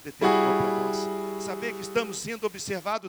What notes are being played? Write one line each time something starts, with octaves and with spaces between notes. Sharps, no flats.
G3 E4 F#4 G#4